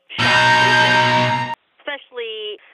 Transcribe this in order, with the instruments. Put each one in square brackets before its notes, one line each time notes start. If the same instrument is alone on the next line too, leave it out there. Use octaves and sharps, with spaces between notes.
[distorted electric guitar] B2 D#4 [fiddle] A#5 [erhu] G6